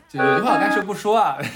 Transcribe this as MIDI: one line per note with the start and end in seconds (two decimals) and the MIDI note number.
0.19 0.38 68
0.19 0.38 69
0.19 0.38 71
0.19 0.38 73
0.19 0.38 75
0.19 0.38 79
0.48 0.79 61
0.48 0.79 63
0.48 0.79 75
0.48 0.79 80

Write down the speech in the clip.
就有句话我该说不说啊。